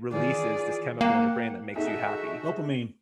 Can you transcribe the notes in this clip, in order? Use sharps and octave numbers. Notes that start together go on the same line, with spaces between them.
D#3 E3 F4 G#4 D5
A#3 F#5 G5 F#6 E7
D#4 F#4 G#4 A4 E5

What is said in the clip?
releases this chemical in your brain that makes you happy, Dopamine.